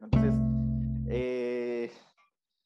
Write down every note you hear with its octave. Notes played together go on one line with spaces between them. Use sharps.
C2 A3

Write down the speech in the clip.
Entonces, eh,